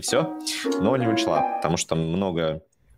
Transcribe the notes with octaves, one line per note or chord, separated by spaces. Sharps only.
D#4 F#5
C#4 F4 A4 A#4
E4 F4 C#5 F5
D5 D#5 G5 G#5